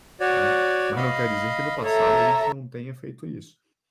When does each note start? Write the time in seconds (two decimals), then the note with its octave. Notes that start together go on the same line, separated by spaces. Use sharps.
0.20 F#4 C#5 D5
0.97 D#5 F5 B5
1.84 A4 C#5 E5 A#5